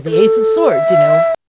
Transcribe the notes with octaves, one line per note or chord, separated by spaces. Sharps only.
B4
A4
E5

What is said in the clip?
the ace of swords you know